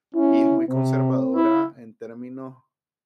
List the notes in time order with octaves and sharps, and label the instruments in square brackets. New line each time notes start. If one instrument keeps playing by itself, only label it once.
[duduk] C#4 [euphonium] E4
[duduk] C3 [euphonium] C4
[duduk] E4